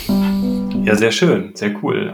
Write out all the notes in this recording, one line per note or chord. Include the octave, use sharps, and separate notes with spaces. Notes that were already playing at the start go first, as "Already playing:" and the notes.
G3
B3
G3